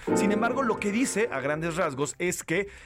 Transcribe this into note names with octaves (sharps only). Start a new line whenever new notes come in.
A#2 F#3 C4 D#4 A4